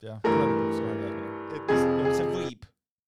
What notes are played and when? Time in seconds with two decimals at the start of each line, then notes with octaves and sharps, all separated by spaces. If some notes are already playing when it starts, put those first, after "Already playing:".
0.24 G2 E3 A3 A#4
1.68 F2 C3 F3 G#4
2.05 G#4